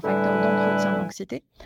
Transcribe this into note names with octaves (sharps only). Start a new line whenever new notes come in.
A2 D3 G3 E4 B4 G#5